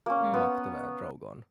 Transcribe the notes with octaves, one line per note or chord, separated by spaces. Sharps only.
A#3 C#4
B3